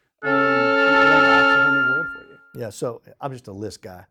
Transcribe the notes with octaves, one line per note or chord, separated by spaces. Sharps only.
C#4 A4 F6